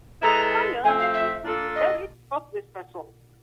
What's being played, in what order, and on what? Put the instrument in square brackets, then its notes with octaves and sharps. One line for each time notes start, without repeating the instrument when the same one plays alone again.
[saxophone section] G#3 B3 E4 A4 [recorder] A#5
[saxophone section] F3 A3 C4 [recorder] G#5
[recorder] F5
E5
[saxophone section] A#3 D4 F4 A4
[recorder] D#5